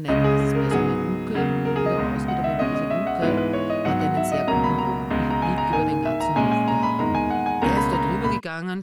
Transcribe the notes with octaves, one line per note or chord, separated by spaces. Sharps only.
C#2 C#3 G#3 C#4 D#5
G#4
G#4
A#4
G#2 F#3 B3 G#4
E2 C#3 F#3 A#3
A#4
G#4
D#5
C#2 B2 G#3
F#5
E5
B2 G#3 C#4 D#5
D#5
E5
F#5
G#2 E3 G#3 B3 B4
B4
C#5
D#5
G#2 F#3 B3 F#5
F#5
E5
D#5
C#2 B2 F#3 A#3 C#4 A#5
B5
A#5
C#2 B2 G#3
A#5
G#5
A#5
G#2 D#3 A#3 G#5
E5
A#5
A#2 G#3 C#4 G#5
G#5
A#5
B5
E2 D#3 G#3 A#5
G#5
F#5
G#5
C#2 B2 A#3 C#4 A#5
B5
A#5
A#2 A#3 B5